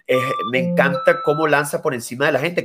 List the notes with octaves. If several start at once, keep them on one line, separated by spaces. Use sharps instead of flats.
D6
F3
E6